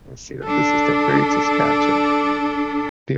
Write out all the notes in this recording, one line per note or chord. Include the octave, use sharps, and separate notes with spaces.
D4 A4